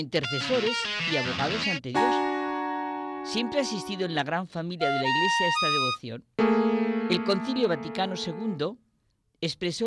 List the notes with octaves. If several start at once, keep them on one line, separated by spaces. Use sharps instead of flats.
F5
C#3
A#2
A#4
G#3
E3
D4
F2
B1
E2
C#4
D4 F#4 G#5 A#5
F5
A#5
D#6
A3 A#3 G#4